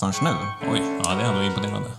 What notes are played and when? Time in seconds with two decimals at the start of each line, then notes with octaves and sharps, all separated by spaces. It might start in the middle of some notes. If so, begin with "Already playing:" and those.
0.12 G#2 G5 C#6
0.61 D3 A3 C#4
1.09 F#4 A#4 B4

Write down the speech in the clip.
förrän nu. Oj, ja det är ändå imponerande.